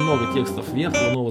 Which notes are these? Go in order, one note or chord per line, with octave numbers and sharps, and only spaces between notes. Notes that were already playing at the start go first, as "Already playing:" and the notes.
Already playing: C4
F#2
G3
F#2
D#3
F#2
D4